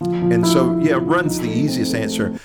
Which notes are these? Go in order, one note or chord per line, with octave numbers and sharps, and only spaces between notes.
F3
F3
E4
E4
F3
F3
D#4
A3
C4
A3
A3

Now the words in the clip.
And so, yeah, run's the easiest answer.